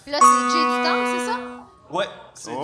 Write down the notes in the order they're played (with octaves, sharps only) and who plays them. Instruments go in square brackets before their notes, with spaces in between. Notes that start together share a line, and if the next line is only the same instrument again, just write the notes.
[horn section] B3 [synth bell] C#6 D#6